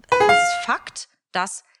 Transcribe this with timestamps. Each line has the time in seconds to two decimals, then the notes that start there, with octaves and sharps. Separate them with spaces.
0.12 B4
0.20 G#4
0.29 F5